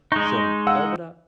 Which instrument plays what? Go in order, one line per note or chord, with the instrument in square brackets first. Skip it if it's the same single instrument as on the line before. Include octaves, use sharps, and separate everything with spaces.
[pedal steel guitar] G#3 D#4 [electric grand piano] C#6
[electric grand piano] F5 F#5 E6